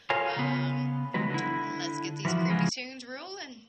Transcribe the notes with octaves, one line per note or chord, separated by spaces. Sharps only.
F4 A4 A#4 C#5 F5 G#5
C#3 B3
D#3 F#3 G#3 F#4 B4
D3 E4
E3 F3 E4 F#4
C#3 E3 F3 G#3 C4